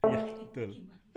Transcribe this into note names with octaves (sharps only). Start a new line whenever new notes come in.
A3